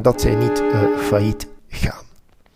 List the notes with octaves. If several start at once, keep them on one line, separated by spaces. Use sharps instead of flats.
D4 G#4